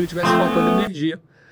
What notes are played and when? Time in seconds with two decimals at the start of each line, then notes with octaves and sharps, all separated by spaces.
0.23 F3 A3 C4
0.41 A3 B3 C#4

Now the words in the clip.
ele tivesse faltando energia.